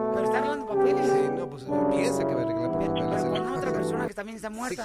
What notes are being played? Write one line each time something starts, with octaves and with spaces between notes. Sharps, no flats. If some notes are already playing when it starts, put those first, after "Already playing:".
Already playing: B2 A3
A4
C#3 G3 B3 G4
F#2 C#3 G3 D4
E4
G2 E3 B3
F#4
G2 E3 A3